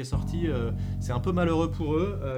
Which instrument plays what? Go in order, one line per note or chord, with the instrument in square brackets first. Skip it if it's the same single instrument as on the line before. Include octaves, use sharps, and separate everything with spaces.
[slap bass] F#1 G#2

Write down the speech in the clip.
est sortie. c'est un peu malheureux pour eux.